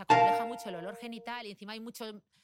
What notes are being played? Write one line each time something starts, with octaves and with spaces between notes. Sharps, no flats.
A#4 F5 A5